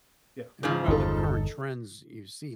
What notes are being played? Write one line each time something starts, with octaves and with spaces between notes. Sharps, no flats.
G#2 C#3 F3
G1 E2 D#4 A4